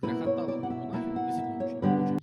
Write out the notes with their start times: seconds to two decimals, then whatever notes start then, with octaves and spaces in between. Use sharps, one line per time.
0.03 B2 A#3 E4 B4
0.26 C#5
0.48 D5
0.63 F#5
0.70 E5
0.93 B2 A#3 E4 E5
1.16 F#5
1.38 E5
1.60 C#5
1.82 D3 G3 B3 D4 B4